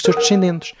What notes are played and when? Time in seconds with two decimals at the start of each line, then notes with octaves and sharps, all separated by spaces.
0.05 A#4
0.11 D#6
0.17 F#5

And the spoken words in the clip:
seus descendentes.